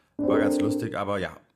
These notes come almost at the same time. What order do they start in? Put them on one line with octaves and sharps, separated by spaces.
D4 C4 G4 A4 A#4